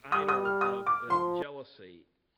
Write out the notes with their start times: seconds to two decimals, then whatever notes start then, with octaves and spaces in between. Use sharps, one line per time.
0.12 G3 D#6
0.28 D#6
0.45 F6
0.61 D#6
0.86 D6
1.10 F3 C6